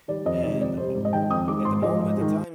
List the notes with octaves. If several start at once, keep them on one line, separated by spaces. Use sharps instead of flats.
D#3 G3 D5
F2 D#5
C3 D#3 G#3 D5
F2 D5
C3 G3 C5
G#2
D#5
D#3 G#3 G5
F2 D#6
D#3 G#3 D6
G#2 C6
F3 G#3 D#5
G#2
D#3 G#3